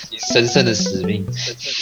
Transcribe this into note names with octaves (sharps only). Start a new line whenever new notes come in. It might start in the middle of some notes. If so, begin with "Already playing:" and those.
F#5
B3 E5
F#5
F#3
C5
F#3
B4
F#3 A4
B2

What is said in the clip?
神圣的使命。